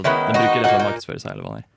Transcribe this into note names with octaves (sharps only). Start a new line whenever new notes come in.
D#3 G#3 B3 C#4 E4
D#4 F#4
A#2 A#3 D#4 F#4
D#4